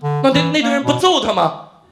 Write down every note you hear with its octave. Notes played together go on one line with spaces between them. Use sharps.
D3
E3
A#3
B2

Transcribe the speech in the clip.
那那那堆人不揍他吗？